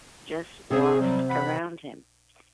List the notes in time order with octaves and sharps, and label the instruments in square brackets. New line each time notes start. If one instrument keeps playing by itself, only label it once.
[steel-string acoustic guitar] C3 C4 [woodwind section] G#4
[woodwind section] F#3 G3
E3 F#5 B5